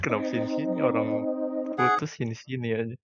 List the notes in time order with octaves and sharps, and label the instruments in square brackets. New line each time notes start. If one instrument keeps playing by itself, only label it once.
[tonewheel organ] C4 D#4
[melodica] G#4 F#5